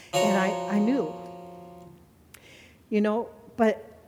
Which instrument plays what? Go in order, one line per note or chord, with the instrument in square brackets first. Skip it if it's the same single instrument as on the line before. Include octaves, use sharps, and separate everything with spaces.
[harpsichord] F3 F#4 C#5 F#5 A#5